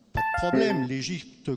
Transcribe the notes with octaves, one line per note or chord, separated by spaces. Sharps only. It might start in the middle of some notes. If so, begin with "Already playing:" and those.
A5
F5
C3
A5